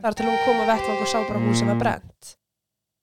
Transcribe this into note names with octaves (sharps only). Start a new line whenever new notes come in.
A#4 G5
G4 C5
A#2